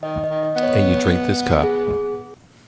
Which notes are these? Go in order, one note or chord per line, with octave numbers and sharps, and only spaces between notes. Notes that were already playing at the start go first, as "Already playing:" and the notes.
D#3 D#5
D#5
D#3
D#5
B3
C#5
G#4